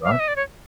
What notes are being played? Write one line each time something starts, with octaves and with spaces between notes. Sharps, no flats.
F5
E5
D#5
D5
C#5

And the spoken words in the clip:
right?